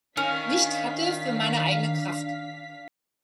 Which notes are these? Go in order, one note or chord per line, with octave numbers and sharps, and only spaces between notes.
D#3 C#4 D4 F5 B6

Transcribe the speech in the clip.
nicht hatte für meine eigene Kraft.